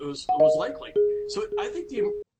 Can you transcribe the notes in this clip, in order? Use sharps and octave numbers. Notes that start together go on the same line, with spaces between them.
F#5
A#4 D#5
G#4
G#4
G#4